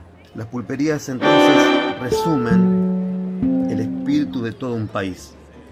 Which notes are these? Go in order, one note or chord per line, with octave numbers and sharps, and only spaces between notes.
E3 C4 D4 D#4 F#4 G5
A4
F#3
C4